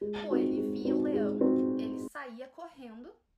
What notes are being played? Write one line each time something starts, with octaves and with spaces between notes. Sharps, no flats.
G#3
C4 D#4 F#4
G#3
C4 D#4 F#4
G#3
C4 D#4 F#4